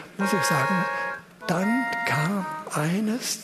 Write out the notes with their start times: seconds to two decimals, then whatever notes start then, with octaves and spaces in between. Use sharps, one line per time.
0.20 A#4 C5 C#5 G#5
1.41 A3 B4
1.61 F5 A#5
2.38 D#4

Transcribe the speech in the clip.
muss ich sagen, dann kam eines